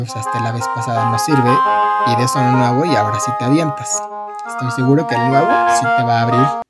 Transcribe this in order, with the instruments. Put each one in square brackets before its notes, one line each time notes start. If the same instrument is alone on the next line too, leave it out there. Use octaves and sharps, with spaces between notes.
[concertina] C4
G#4 C5
C4
C4 A#4
C4
C4 G#4
G#4
G#4 A#4
C4 C5
G#3
G#4
G#3
C4
G#4 D#5
G#3 A#4
G#4
G#3 D#5
C4
G#4
G#3
G#3
G#4
G#3
G#3
G#4
A#3 F5
D#6
A#3
F6
A#3
A#3
G#5
A#3 A#5
F4 C6
A#3 G#5
A#3 G#5
A#3 F5
A#3
A#3
D#5
G#4